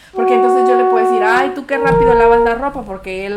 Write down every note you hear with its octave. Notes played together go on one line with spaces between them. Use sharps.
F#4
A#4